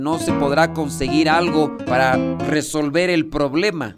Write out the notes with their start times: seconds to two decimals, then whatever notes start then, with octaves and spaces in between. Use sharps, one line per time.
0.13 F4
0.20 E4
0.28 E2 E3 A#3 C#4
1.08 F4
1.31 C#4 F4
1.47 A#3 C#4
1.79 C#4
1.86 E2 E3 C4 E4
2.13 C4 E4
2.40 C#4 F4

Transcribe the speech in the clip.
no se podrá conseguir algo para resolver el problema.